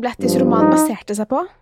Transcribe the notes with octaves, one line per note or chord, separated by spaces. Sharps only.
G2 F3
D#4